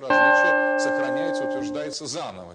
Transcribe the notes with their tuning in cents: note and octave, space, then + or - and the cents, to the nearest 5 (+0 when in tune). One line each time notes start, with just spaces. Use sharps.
D4 +0 C5 +25 G5 +25